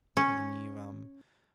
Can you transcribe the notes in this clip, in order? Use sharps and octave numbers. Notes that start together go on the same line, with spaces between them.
C#4